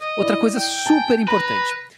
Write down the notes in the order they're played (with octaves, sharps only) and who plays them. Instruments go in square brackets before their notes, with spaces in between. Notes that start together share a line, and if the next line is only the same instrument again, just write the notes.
[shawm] D#5
[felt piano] E4 D5
[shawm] G5
[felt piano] G#5 A5
[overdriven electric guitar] B4 [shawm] A#5 [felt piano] B5